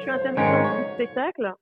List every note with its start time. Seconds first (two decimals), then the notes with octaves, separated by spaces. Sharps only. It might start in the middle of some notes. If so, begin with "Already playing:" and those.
Already playing: C#5
0.14 C5
0.37 G#2 D#3 G#3 C#4 C#5
0.64 C#5